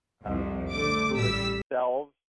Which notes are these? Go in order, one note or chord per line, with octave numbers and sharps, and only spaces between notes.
C2 F2
D3 A3 D6
A1 G3 E6 B6